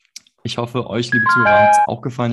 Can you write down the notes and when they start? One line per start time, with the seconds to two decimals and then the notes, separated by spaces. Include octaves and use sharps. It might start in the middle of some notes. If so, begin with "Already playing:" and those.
1.12 G#6
1.26 C6 F6
1.45 D#5 G#5 G6 D7
1.67 G#5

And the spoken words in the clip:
ich hoffe, euch, liebe Zuhörer, hat es auch gefallen.